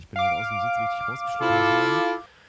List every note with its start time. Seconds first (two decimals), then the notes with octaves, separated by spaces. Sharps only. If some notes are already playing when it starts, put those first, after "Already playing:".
0.16 F5 D6
1.40 E4 F4 A4